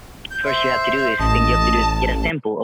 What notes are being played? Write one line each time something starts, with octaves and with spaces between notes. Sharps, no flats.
G6
C5 E5
A1 D#5 A5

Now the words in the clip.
First, you have to do is thing you have to do is get a sample